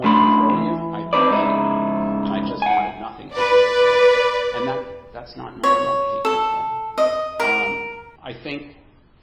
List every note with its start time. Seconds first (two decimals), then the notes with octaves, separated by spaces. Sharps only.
0.04 F#2 A2 A3 D4 B5 C6
0.53 E3
1.13 C4 D#4 B4 D5
1.31 G#2 C#3 D#4 E4
2.62 F#5 G#5
3.32 B4 D5
5.63 C#5
6.25 A4
6.98 D#5
7.40 A#4